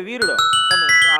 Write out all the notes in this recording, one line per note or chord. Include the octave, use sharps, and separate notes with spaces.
F#6
E6
F#7
G#6
B6
G7